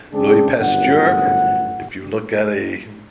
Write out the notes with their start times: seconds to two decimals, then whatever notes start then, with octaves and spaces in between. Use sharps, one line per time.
0.14 C#3 G#3 C4 D4 G#4
0.60 G1 F#2 A2 F#5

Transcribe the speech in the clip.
Louis Pasteur. If you look at a